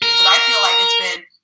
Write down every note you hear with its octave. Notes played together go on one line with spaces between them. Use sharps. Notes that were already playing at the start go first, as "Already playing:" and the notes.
A#4